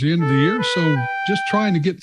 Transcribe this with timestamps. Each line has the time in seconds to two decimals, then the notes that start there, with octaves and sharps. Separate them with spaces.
0.21 A4
0.59 B4
0.97 G5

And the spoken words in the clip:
the end of the year, so just trying to get